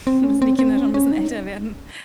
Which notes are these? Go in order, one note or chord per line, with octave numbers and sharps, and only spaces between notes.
C4
C#4
C4
C4
C#4
C#4
D#4